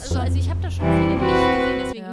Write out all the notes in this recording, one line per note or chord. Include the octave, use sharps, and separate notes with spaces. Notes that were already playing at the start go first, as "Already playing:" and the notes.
F2
C3 E3 G3
C4 F#4 B4